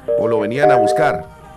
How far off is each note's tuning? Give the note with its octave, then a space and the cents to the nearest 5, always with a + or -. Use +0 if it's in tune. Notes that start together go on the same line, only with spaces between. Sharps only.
A#4 +0 D5 +0
G4 +0 D#5 -10 F#5 -25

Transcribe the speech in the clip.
o lo venían a buscar.